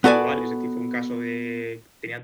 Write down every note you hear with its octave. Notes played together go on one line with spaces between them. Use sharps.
B3 F#4 A4 D5 G#5